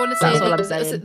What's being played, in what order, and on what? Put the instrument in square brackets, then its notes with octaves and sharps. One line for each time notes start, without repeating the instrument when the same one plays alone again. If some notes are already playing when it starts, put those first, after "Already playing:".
Already playing: [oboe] E5
[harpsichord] E3
D3
A3
G3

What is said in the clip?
want to see. That's all the, I'm saying.